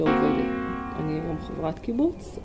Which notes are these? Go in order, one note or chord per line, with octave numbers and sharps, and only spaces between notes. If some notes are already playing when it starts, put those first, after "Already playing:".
A#3 C4 F#4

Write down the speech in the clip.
העובדת. אני היום חברת קיבוץ,